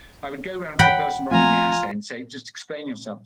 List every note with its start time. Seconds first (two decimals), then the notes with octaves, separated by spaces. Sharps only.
0.79 F#5 G5 B5
1.31 F3 A3 C4 F4 G#5 A#5